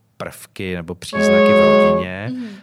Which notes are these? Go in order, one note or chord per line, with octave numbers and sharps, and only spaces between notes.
F#3 G#3 C#5